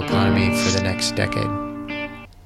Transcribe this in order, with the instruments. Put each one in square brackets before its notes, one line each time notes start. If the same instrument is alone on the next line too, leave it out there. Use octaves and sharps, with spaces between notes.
[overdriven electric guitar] D3
[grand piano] A#2 G3 A#3 [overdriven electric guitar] D#3
[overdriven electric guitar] C4
D4
D4